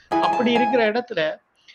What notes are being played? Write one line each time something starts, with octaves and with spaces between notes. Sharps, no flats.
E4 G#4 G#5
G#5
A5
G#5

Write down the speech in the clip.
அப்படி இருக்கிற இடத்துல